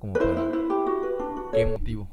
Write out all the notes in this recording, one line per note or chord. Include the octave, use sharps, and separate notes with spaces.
B4
E4 C5
E4
E4
G4
F#4
B4
D4
F#4
A4 C#5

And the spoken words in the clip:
como para... ¿Qué motivo?